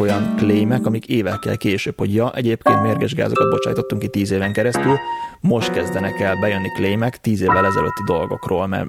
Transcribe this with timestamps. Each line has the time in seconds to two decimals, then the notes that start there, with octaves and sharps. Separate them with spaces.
0.08 G3 A3 D#4
1.32 E6
2.66 C#4 D5 F5 F#5 C#6
3.35 G4 C5 D6 E6 E7
4.43 A#6
4.74 C#2
4.89 A#5
5.61 F3 F#3 B3 A#5
7.48 B5 E6 F6 A#6